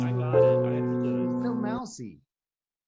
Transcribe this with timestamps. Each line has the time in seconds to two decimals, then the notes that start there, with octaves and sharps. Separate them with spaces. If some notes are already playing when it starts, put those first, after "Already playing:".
Already playing: B2
0.33 A4 C5